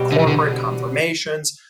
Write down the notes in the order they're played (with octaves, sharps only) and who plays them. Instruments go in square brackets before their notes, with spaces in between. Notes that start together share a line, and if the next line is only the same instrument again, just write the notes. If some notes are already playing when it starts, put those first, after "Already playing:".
Already playing: [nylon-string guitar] B2 G3 C4 G4
[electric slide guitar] D3
E3
D3